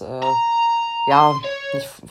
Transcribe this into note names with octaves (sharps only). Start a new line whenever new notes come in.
A#5
C6
C#5